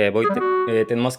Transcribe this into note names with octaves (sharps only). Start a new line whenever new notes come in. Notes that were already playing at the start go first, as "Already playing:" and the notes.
G#4
G3
B3
F#4